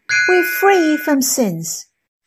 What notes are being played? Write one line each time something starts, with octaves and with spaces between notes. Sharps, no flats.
F#6 G#6 C7 D7 D#7